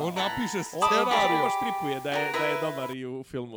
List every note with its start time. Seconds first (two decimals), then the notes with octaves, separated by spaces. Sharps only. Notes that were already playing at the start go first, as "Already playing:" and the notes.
0.16 E4 A4 F#5 A#5
0.82 A5 B5 D6 D#6
1.11 G4 G#4 D5 B5
2.12 F#4 G4 A#4
2.34 E4 A#4 B4 E5